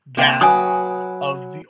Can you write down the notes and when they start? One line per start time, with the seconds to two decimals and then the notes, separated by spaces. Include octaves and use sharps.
0.17 C3 A#3 G5
0.41 F#3 B4 G#5 D#6